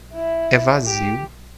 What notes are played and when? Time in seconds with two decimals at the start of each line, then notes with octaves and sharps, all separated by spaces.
0.13 E4
0.86 G4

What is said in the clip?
é vazio.